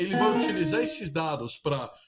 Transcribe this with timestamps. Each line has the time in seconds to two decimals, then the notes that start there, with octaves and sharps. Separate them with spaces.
0.13 B3
0.21 A4
0.28 B3
0.35 A#4
0.43 D#4